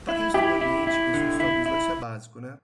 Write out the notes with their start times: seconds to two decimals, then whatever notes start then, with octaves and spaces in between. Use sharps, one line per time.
0.09 E4
0.34 E4 G4
0.61 E4
0.87 E4
1.14 D3
1.40 E4
1.66 E4